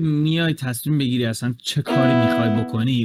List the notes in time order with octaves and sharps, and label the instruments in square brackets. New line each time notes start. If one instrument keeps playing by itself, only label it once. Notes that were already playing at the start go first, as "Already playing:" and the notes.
[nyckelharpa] B3 E4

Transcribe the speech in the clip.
میای تصمیم بگیری اصلا چه کاری می‌خوای بکنی